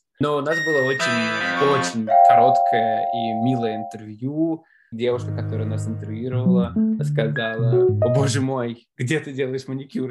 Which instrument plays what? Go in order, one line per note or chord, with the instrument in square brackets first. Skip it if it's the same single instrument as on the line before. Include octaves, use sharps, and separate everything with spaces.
[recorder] A#6
[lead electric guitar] E3 [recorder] E5 [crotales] D#6 G6 A6
[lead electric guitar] F2 [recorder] B6
[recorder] C#6
[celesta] C#5 E5 F5 G5
[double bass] G#2 D#3
[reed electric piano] A#2
F#3
F2
A3
D3
G#6
B2
F#4
G#2
D#5
A2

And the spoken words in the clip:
Но у нас было очень, э, очень короткое и милое интервью. Девушка, которая нас интервьюировала, сказала, о боже мой, где ты делаешь маникюр?